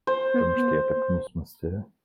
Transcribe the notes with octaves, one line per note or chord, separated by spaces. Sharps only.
C5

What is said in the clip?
Потому mm-hmm. что я так, ну, в смысле,